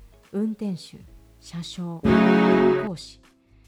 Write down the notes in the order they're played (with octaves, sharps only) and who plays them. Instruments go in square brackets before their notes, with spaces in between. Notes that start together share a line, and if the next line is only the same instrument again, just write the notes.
[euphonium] C#3 [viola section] F#3 D#4 E4 [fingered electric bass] A3 [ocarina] F#4